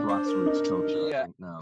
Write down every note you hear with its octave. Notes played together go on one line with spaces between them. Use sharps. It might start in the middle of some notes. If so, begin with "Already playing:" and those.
Already playing: D4
C5
A#4
D#4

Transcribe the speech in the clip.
grassroots culture, I Yeah, think, now.